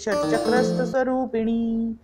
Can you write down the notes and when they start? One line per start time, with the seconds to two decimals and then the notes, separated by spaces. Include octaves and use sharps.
0.12 D4
0.23 D#3
0.34 F4
0.45 A3
0.56 F3